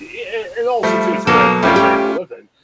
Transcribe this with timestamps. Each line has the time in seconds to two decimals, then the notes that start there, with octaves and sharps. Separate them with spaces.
0.83 F3 G3 A3
1.27 B2 F#3 A#3 A4
1.63 F2 G3 A3 C#4 F4
1.76 G4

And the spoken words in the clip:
and also, too, it's a nice, nice area to live in.